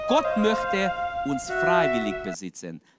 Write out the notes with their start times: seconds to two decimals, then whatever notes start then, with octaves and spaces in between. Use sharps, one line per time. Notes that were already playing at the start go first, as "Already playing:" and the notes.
Already playing: D#5
0.09 C#5
0.24 C5 F5
1.49 F#4 E5